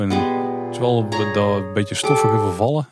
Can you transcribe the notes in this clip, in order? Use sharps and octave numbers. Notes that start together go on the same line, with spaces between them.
A#2 G3 G#3 B3
G#4 C#5 A#5
G3 A4 D6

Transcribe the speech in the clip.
En het is wel dat een beetje stoffige vervallen.